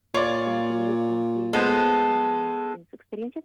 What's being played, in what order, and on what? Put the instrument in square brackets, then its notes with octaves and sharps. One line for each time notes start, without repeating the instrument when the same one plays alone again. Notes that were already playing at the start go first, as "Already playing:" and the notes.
[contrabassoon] A#2 [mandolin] F4 [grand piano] C#5 D5
[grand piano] G#3 B3 C5 [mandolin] A4